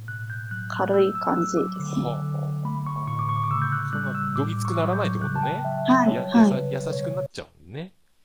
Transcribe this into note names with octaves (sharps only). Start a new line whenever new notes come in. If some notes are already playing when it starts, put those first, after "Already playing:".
Already playing: A2
B2 F#6
G6
F#3 F#6
F#6
A3 E6
E6
F#6
F#3 E6
D6
D3
D3
A3 B5
C#6
A2 C#6
D6
C#6
D6
C#3 E6
G6
F#6
G3 F#6
E6
A2 D6
C#6
F#3
G6
C#3 F#6
A5
G5
F#3 E5
E5
G3 C#5
C#3 B4
B2 C#5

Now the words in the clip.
軽い感じですね。はあ。そんな、どぎつくならないってことね。はい、や、はやさ優しくなっちゃうんね。